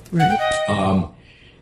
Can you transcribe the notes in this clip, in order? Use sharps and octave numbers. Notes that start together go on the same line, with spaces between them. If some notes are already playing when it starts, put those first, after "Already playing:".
F#5
G5
D#5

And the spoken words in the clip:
Right. Um,